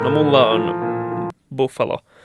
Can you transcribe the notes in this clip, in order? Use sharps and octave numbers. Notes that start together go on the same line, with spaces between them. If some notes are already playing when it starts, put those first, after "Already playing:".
Already playing: A2 E3 A4 A#4
E3
F3
A#2
F3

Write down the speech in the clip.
No mulla on Buffalo